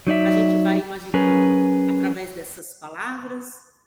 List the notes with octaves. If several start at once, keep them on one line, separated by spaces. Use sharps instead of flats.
F#3 D#4 D5 E5
F#3 C#4 G#4 A#4 B4